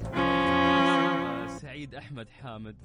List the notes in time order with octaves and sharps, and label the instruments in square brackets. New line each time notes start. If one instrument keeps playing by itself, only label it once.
[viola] F3 C#4